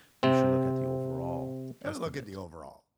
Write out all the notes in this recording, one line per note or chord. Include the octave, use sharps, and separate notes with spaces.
C3 C4